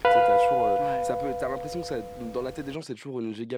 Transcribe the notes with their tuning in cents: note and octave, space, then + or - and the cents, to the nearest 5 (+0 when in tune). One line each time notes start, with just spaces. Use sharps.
B4 +0 F5 +0